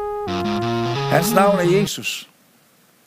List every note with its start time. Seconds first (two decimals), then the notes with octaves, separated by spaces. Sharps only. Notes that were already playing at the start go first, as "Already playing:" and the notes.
Already playing: G#4
0.27 F#2 F4
0.44 G#2
0.62 A#2
0.86 B2
0.95 C#3 G#4
1.27 A#3 G#4
1.37 G#3
1.46 F#3
1.55 F3
1.64 D#3